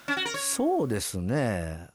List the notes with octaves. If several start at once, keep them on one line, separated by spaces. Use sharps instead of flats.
C#4
F#4
A#4
C#5